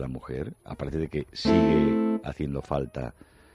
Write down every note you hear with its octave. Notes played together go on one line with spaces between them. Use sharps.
A3 C4 E4 A4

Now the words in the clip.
la mujer, aparte de que sigue haciendo falta